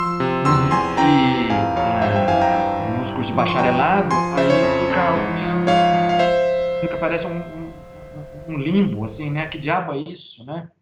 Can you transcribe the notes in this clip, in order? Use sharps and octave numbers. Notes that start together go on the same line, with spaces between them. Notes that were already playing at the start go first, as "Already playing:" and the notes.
Already playing: F3 C6 E6
C3
E2 C6 E6
E2 G#5 C6
E3 G5 A#5
C3
F2 F5 G#5
F2 C#5 F5
G2 C5 E5
E5 G5
E3 F5 G#5
G5 A#5
G2
E3
G2
F3
C#6
C6
G2 G5 A#5
F3
F3 G#5 C6
C#3 C5 E5
C#5
F2
F2
G#2
F3
G#2 C#5 F5
F3
F5
C5 E5